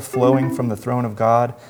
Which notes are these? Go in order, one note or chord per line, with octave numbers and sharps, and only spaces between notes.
G4
C#4
C4
E4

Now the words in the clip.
flowing from the throne of God